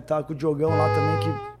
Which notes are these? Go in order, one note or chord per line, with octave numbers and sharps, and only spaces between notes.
G#2 G#4 B4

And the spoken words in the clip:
Tá com o Diogão lá também, que